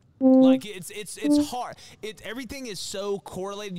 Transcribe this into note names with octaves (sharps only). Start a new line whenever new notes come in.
C4
D4